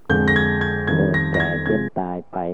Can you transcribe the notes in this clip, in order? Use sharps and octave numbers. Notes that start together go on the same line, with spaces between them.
F2 D3 G#3 G6
A#6
G#6
G#6
F2 D#3 G3 G#6
A#6
A#6
G#6
C3 F3 G#3 G#6